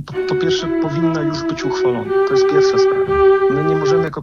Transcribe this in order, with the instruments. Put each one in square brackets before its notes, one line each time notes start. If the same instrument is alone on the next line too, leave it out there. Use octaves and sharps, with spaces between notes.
[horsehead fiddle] F#4
E4
F#4
G4
G4
G4